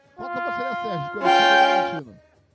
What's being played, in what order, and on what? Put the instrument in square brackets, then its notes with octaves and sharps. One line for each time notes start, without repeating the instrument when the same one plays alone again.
[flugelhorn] F4
[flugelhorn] C#4 [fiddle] F4 G5